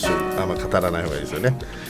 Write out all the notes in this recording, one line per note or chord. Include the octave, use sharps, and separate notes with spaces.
F#3 F#4 D5 D#5